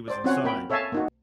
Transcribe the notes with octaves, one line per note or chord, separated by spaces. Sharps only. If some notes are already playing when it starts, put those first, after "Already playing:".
C5 D5
C4 C#4 F4 F#4 C#5 F#5
A#3 A#4 G5 B5
A4 C#5 E5 F5 G#5 A5
A#3 D#4 F#4